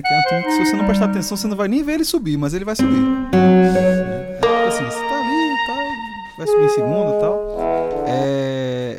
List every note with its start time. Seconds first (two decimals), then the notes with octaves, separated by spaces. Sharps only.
0.04 F#5
0.25 C5
0.43 D#4
0.77 G3
2.79 C4
3.33 F#3
3.75 C#5
4.43 A#3 A#4 D#5
4.95 A#5
6.46 G#4
6.78 G#3
7.56 E2
7.91 D3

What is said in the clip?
Que é um time que se você não prestar atenção, você não vai nem ver ele subir, mas ele vai subir. Né? É tipo assim, você tá ali tal, vai subir em segundo e tal. É...